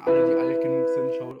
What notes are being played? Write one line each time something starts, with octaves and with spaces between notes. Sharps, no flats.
E4 B4